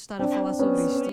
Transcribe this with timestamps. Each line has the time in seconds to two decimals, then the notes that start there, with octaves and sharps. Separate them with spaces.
0.19 C4 D4
0.59 B3 C#4